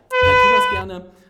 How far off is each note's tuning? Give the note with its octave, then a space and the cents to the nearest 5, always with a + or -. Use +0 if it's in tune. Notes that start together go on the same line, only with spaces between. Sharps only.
B4 +25